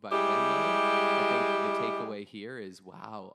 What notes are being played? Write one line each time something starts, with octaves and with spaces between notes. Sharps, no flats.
G3 G#3 E4 G4